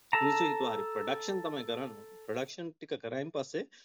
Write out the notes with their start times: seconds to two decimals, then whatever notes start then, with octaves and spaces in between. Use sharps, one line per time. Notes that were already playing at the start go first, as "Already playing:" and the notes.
0.13 A4 A5 A#5